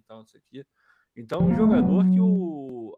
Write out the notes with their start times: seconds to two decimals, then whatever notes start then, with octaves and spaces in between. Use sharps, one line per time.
1.40 F3
1.51 A#3
1.61 A3
1.72 B3
1.82 F#3